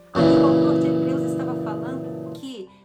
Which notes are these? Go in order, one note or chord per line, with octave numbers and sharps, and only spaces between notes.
F#2 A#2 C#3 E3